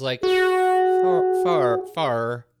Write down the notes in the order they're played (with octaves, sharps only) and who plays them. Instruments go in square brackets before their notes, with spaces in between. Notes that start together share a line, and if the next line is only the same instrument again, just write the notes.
[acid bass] F#4 [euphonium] G#4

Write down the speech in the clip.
like far far far